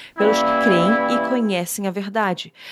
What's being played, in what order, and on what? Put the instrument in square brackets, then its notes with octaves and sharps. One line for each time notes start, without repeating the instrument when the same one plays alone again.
[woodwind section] E3 G3 A#3 C#4 E4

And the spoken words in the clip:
pelos que creem e conhecem a verdade.